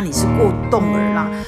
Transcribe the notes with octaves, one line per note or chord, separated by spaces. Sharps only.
D#2 A#2
G#3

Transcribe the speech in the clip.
你是过动儿啦？